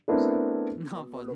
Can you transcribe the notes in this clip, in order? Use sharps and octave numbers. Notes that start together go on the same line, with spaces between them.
A3 B3 C4 D4 E4 A#4